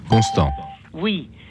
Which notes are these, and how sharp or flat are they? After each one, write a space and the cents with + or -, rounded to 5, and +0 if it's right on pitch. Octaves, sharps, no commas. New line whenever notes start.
G5 +5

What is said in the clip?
Constant. Oui.